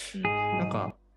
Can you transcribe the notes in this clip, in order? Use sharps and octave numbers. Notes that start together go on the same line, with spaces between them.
G#2 G#4
F#3 D#4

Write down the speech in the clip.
うんなんか、